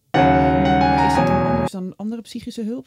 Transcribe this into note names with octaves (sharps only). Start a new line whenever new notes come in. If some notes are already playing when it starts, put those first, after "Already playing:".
D#2 C#3 F#3 F#5
F#5
G#5
A#5
E2 B2 F#3 G#5